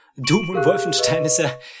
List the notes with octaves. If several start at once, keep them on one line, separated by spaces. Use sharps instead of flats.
C#6 D7 F#7
G4 G#4 A#4 F5 C#6 F#6
B4 D#5 C#6